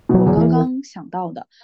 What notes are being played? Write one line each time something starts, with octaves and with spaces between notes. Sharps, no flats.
B2 F#3
E2
E3